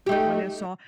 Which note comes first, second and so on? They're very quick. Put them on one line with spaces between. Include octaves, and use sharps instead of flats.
G4 A3 D#4